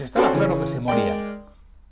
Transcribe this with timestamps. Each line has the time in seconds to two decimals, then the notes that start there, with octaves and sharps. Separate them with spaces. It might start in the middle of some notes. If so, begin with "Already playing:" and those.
0.16 C4 C#4 F#4 A4 C5 D5
0.33 C#3 E3 C#4
0.88 G#3 A#4 D5 G5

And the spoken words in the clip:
Estaba claro que se morían.